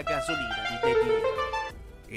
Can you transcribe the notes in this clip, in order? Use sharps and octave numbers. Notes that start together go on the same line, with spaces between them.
E5
F5
G5
F5
A#4
A4
A4
C5
D5
A5